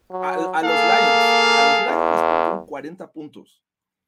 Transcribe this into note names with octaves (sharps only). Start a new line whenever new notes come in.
F#3
A#3 G#4 A4 F5
E2